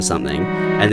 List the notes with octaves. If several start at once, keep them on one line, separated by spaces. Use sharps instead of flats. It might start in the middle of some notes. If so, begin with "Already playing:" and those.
Already playing: F#3
E3 G3 D#4 F#4